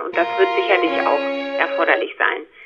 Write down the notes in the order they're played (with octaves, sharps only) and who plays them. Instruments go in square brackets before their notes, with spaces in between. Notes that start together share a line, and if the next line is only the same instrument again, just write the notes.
[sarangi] F4 [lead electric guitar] A#4
[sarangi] C#4 [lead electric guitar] C#5